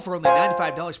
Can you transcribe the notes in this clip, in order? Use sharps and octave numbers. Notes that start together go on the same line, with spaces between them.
C5 F5 G#5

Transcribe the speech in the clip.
for only $95